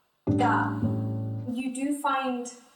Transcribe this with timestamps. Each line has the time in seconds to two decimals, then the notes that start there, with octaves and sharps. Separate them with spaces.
0.27 A1 A2 G3 D4
0.82 A1 A2 G3